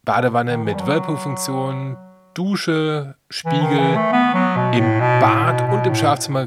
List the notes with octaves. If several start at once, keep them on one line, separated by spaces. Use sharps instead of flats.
B2
D#3
E3
G3
F#3
E3
D#3
E3
A3
B3
F#3
B2
A2
B2
A2
B2
B2
A2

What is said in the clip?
Badewanne mit Whirlpool-Funktion, Dusche, Spiegel. Im Bad und im Schlafzimmer